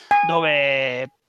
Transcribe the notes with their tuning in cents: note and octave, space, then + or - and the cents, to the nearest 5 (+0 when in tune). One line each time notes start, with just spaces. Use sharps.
G#5 -20